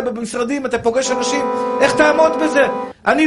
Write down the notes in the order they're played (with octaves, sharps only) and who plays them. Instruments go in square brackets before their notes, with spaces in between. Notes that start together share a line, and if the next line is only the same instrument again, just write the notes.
[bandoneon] G3 A3 B3 C4 B4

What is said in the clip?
במשרדים, אתה פוגש אנשים, איך תעמוד בזה? אני